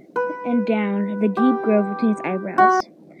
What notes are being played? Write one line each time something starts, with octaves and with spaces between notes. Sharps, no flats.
B4
G4
F#4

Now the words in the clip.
and down the deep groove between his eyebrows,